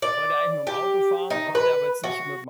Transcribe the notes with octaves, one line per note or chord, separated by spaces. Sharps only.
D5
G4
D#4
B4
F#4